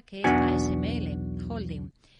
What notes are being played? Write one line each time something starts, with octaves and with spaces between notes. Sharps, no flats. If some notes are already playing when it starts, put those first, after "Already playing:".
B1 E2 B3 D4 F#4 G#5